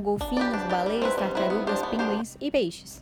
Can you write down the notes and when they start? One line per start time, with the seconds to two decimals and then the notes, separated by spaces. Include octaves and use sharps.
0.21 D4
0.37 G4 B4 D5
0.54 D4
0.69 G4 B4 D5
0.86 G3
1.02 C4 E4 B4
1.18 G3
1.35 C4 E4 B4
1.50 B3
1.67 D4 G4 C5
1.83 B3
1.99 D4 G4 C5